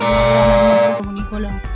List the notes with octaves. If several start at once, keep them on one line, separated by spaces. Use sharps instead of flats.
A#4 D5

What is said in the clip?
no veo a Marilyn Monroe como un icono,